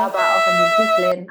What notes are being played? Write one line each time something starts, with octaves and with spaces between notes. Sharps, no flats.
E5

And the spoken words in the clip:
aber auch in den Buchläden.